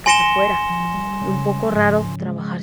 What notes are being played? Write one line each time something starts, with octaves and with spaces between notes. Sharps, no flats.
G#5 C6 A#6 C#7 E7 G7